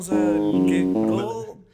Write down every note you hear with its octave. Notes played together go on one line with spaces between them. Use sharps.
G#2
F#2
A2